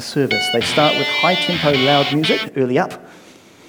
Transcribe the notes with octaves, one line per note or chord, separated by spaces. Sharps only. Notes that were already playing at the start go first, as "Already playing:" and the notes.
F#5
F2 B2
D4
E2
C4 F#4
A3